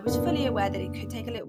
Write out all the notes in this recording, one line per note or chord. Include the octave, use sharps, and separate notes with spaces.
F#1 E2 B2 B3 D4